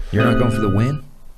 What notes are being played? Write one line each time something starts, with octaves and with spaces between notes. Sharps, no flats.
A2 C3 D#6 F#6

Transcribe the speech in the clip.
You're not going for the win?